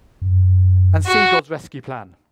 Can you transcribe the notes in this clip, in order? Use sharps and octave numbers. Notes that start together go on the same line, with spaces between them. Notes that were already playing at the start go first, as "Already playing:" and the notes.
F#2
F#4